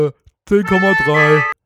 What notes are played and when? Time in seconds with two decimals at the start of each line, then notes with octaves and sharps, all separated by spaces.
0.64 A4
1.14 G#4 A4 D5 B6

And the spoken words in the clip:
10,3.